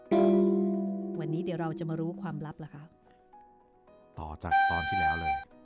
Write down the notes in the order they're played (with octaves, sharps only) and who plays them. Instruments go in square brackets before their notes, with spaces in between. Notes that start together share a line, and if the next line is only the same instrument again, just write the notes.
[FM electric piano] G3 E4 F4
[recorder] G5